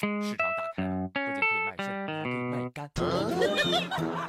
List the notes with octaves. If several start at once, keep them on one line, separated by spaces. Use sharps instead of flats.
G#3
E5
F#2
C#4
A4
G3
D#3
B2